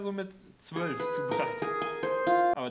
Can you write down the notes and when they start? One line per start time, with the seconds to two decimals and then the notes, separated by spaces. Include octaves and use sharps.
0.76 G#4
1.00 B4
1.31 A#4
1.62 G#4
1.82 G#5
2.03 C5
2.27 F4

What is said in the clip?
so mit 12 zubereite. Aber